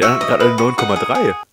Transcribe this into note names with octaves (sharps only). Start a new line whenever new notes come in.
F#4 E5
D#5
B4
F#4
D#4 F#5
G#4
G#4